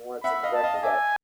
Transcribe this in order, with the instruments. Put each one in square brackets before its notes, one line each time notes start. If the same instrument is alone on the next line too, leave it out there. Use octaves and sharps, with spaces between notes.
[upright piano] E5 F#5 [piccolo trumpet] B5
[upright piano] D#5 F5
[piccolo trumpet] A5
[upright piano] D#5 F5
D#5
[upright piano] D5 E5 [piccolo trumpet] G#5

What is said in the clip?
once, and the ref was like,